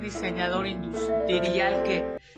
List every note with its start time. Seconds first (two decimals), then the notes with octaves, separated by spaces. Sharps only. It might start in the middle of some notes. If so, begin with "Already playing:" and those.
Already playing: A#2
0.15 A3 E4
0.54 A#2
0.93 A3 E4
1.09 E5
1.20 D5
1.32 F3 C5
1.71 A3 C4 G4 D5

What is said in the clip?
diseñador industrial que,